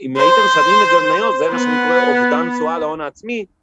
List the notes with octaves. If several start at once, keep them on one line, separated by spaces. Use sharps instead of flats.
C5
B3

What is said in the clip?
אם הייתם שמים את זה במניות, זה מה שאני קורא אובדן תשואה להון העצמי,